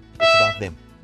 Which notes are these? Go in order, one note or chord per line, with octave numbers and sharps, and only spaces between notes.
E5